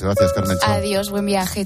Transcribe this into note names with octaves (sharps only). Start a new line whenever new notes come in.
C#5 E6